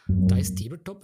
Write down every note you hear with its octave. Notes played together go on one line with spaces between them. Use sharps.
F#2